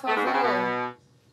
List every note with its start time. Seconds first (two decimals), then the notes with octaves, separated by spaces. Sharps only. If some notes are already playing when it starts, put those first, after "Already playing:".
0.08 A3
0.16 G#2
0.25 F#2
0.34 C#3
0.42 B2